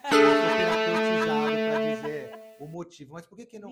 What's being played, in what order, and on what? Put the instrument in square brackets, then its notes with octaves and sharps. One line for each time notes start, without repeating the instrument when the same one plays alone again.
[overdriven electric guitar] A3 [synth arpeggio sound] D4 G#4 A4